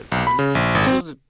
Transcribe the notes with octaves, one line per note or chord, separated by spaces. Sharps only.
B1
B5
C#3
A#1
G#1
C4